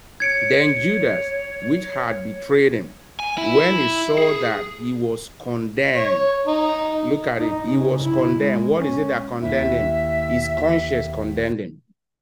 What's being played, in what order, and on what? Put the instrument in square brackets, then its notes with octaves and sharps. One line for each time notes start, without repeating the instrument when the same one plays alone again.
[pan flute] C#5 [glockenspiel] G#6 C#7 D7
[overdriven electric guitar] G#5
E4
G#4
[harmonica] C#5
D#4
[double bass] D#4
C#3
E4
G#3
C#4
[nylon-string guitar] D#2 E4 [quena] E5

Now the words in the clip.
then Judas, which had betrayed him, when he saw that he was condemned, look at it, he was condemned. What is it that condemned him? His conscience condemned him,